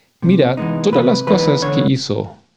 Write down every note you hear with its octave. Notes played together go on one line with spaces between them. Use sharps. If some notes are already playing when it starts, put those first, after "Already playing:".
C3
E3 G#3 B3 D#4
C3 B4
E3 G#3 B3 D#4 B4
D3 C#5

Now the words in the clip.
mira todas las cosas que hizo,